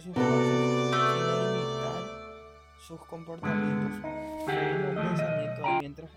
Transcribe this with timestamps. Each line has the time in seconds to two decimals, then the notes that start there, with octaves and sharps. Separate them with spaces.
0.16 C3 B3 F#4 A4 D5
0.92 A3
3.42 G2 D3 G#3 B3
4.04 D#4
4.47 D2 D3 G4 G#4 F#5
4.96 D#3 F3 A3 D#5
5.19 B1 D#5
5.64 F4 G5 A#5